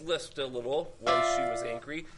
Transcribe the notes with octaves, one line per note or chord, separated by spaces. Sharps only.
F4 D5 E5 F5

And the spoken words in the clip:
lisped a little when she was angry,